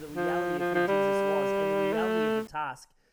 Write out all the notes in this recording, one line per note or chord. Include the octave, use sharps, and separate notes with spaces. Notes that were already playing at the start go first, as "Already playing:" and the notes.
F3
F3
F3
G3
A3